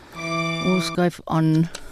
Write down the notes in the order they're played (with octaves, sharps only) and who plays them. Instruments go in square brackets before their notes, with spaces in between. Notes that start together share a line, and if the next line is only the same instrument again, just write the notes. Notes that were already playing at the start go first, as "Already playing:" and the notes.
[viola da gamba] E3 [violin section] D6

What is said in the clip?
Ons skuif aan